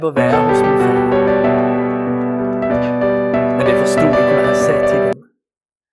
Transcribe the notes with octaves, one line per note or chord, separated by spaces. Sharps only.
B2 C#5
A4
G3 G4
G4
B2 F#4
G4
G3 C#5
D5
B2 E5
G3
B2
G3
E5
B2 D5
G3 D5
B2 E5
C#5
G3 D5
B2 E5
D5
G3 C#5
D5
B2 D5
C#5
D5
G3